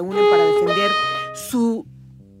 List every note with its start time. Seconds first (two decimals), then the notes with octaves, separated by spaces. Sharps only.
0.13 G#4
0.68 D#5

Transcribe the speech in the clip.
unen para defender su,